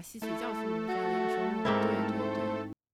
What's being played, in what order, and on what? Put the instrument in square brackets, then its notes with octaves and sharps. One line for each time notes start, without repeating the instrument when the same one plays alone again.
[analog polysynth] A3 A4 [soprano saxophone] E4
[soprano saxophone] F#4
[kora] G#2 C4 E4 [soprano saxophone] A#4
[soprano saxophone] C5